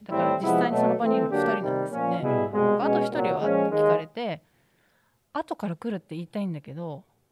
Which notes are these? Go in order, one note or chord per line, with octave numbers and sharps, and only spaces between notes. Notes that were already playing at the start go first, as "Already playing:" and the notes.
A2 E3 G3 C4 E4
C3 F3 G#3 B3 E4
B2 F#3 A3
E3 A3 C4
D3 F#3 A#3 D4 G4
C3 D#3 G3
A#2 F3 A#3 C#4
B2 G3 B3 E4 G#4
C2 B2 G#3
B2 G#3 C#4
C2 A#2 F#3
A#2 F3 G#3 C#4
D#2 D#3 G#3